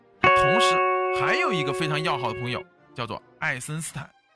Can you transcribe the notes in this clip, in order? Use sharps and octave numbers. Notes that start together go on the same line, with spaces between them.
F#4 C#5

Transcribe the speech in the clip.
他同时。还有一个非常要好的朋友，叫做爱森斯坦。